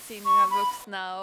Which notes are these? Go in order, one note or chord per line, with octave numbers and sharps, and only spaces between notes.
C#6
B5